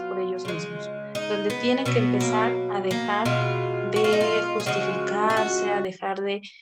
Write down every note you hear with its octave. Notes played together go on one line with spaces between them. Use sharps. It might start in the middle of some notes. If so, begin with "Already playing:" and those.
Already playing: B2 F#3 F4
C#3 G#3
D#4
B3
B2 F#3 B3
A#3
A#3
B2 G#3 F4
F#4
F4
D#4
F4
G#4
C#3 F3 G#3 F#4
G#4
F#4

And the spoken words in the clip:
por ellos mismos, donde tienen que empezar a dejar de justificarse, a dejar de,